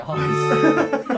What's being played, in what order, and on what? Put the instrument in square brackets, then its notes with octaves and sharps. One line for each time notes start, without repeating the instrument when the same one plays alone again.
[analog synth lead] D3 [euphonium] F#4 [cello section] A4 [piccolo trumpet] D#6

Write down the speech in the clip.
eyes.